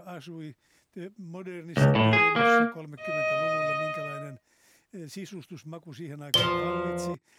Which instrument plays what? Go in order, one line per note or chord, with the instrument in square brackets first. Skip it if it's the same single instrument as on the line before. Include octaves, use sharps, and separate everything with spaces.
[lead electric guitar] C#2
A2
G#4
A#3
[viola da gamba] D#5
[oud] E2 F3 [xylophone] G7